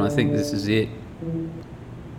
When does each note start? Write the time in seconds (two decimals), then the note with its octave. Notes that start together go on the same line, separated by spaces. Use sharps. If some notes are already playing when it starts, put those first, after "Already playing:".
Already playing: D3
1.21 E3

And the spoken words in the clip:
I think this is it.